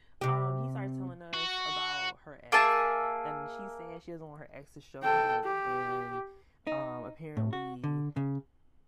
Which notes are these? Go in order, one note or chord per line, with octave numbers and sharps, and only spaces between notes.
C3 G4
F#4
A#3 G#4 E5 A5
A4 G5
G4
D#4
A2
F#4
D3
C#3